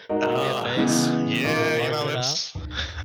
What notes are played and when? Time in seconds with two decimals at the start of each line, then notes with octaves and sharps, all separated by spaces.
0.09 G#3 D#4 F#4 A#4
0.76 C#3 E3 G#3 B3
1.43 A#2 A#3 D#4